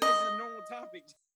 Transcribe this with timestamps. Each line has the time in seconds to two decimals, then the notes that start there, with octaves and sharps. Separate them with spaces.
0.02 D#5